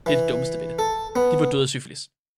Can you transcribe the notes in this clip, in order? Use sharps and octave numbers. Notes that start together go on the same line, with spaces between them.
E3
A4
B3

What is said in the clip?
Det er det dummeste ved det. De var døde af syfilis.